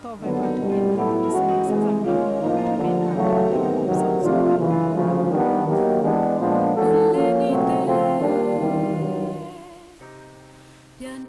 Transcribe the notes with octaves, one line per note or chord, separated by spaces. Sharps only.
D#2 D3 F#3 B3
C2 B2 G3
A2 F#3 B3 E4 A4
E3 G#3 C#4 F#4
C3 E3 G#3
D#3 G#3 C#4 F4
A2 F3 A#3 D#4
D#2 D3 F3
E2 C#3 F#3 A3
D2 C3 D#3 F#3 B3
D2 C3 D#3 F#3
C3 F3 A3 D4 F4
F#2 C#3 E3
D2 C#3 F3
D#3 G3 B3 D4
D#3 F#3 A#3 D#4 G4
E3 G#3 B3 D4
A#2 F3 G#3 B3 D4
E3 G#3 C#4 F#4 A4
F3 A#3 C#4
C#2 B2 F#3 A3 C4
C#3 F3 A3 C4
D#3 G3 A#3 D4
E2 C3 D#3 G3
G2 D#3 F#3